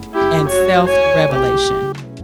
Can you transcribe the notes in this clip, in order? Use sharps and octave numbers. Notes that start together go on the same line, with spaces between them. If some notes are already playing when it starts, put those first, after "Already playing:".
E4 G4
F#4 C#5
C#5 G#5
G4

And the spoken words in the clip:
and self revelation.